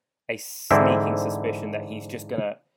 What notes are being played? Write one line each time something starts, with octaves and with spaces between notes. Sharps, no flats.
G#2 D3 E3 C4 E4